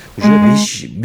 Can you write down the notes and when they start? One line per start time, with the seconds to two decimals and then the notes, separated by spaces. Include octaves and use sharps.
0.21 G#3